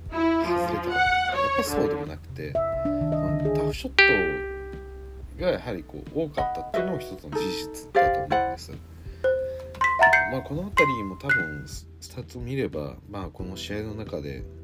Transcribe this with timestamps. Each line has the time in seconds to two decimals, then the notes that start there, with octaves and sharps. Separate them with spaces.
0.14 E4
0.48 F3
0.93 F#5
1.34 C#5
1.69 D3
2.30 C3
2.55 E5
2.85 D4
3.01 D#3
3.12 D#5
3.28 D3
3.45 G#4
3.99 G4
6.38 D#5 F#5 B5
6.74 F#4 B4 D#5 E5
7.32 D#4 A4
7.95 G4 C5 D5 F5
8.30 E4 C5 D5 F#5
9.24 C5
9.81 C6 B6
9.99 E5 F#5 A#5 A6
10.13 G6 C7 C#7
10.77 C6 C7
11.29 F#6 C7